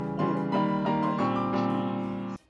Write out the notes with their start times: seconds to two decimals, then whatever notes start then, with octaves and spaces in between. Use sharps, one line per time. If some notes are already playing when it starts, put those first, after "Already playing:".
Already playing: C#3 E3 G3
0.19 C#3 E3 G3 C6
0.52 D#3 G3 A#3 B5
0.85 D#3 G3 A#3 A#5
1.03 C6
1.19 A#2 G3 C4 C#6
1.36 D6
1.53 A#2 G3 C4